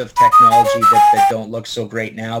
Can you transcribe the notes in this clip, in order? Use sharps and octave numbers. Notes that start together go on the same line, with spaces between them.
B5
D#6
G#5
C#5
E6
G#5
G5